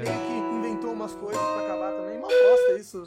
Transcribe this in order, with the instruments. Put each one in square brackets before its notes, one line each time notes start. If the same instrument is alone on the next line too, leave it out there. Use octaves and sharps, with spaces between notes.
[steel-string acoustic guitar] E3 F#3 E4
D#4 C5 D#5
[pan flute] B4